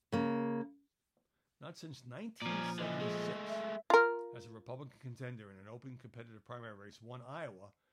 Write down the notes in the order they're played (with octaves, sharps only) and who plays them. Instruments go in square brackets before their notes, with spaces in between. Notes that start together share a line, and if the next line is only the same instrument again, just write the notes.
[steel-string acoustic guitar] C#3 A#3
[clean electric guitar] A#2 F3 [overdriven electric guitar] C#4 D5 [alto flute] A#5
[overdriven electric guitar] D3 E3 [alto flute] D#5
[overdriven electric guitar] G#3 A3 [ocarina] G#4
[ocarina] E5
[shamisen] F4 A#4